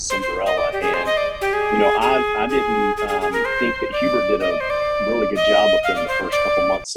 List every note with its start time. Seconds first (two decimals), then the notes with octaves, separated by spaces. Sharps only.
0.10 C5
0.22 C5
0.46 D#5
0.57 D5
0.72 G4
0.81 G#4
0.94 C5
1.06 D#5
1.17 D5
1.41 G4
1.53 G#4
2.01 G#4
2.49 G#4
2.97 G#4
3.08 G#4
3.21 G#4
3.32 A#4
3.45 C5
3.92 D5
4.40 D#5
4.50 D5
4.60 C5
4.70 D5
5.35 D#5
5.84 F5
5.96 D5
6.08 C5
6.32 D5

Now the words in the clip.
Cinderella. And you know, I I didn't um, think that Hubert did a really good job with them the first couple months